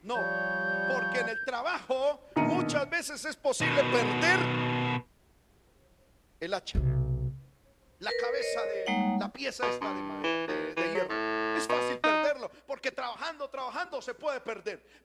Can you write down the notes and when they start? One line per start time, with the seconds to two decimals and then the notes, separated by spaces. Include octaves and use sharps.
0.15 F3 G3 C#5 G6
2.36 A#1 B2 D#3 A#5 C#7 D#7
3.61 B2 D#3
6.75 B1 C3
8.08 A#4 B4
8.41 A#4 C5 C#5 D#5
8.86 G3 G#3 A#3 D#4 C#5 F#5
9.62 B2
9.81 G2
10.24 E3
10.47 D#2
10.77 E3
10.95 F#3
11.10 A2
11.69 B2
12.04 D#4